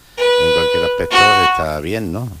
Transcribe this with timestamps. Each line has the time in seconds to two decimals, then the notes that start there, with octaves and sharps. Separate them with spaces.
0.18 B4
1.12 F#4